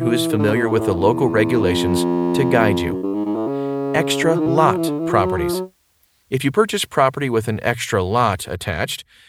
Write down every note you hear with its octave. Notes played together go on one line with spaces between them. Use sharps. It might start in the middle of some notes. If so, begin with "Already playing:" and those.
Already playing: E3
D#3
D3
C#3
B2
A2
A#2
A2
E2
F2
F#2
G2
G#2
G#2
A2
C#3
D3
F3
D#3
E3
F3
F#3
E3
D3
E3
F3
F#3
F3
F#3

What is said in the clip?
who is familiar with the local regulations to guide you. Extra lot properties. If you purchase property with an extra lot attached,